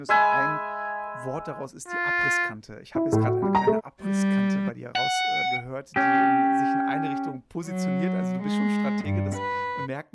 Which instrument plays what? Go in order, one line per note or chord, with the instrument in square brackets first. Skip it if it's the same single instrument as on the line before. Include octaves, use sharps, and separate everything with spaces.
[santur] G#3 E5 G#5 B5
[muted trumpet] F4
[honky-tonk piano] E4
A2
F#4
G3
A#5
A3
[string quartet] G3
[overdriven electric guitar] F#5
[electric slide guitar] C#4 G4
[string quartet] F#3
G#3
G2
B4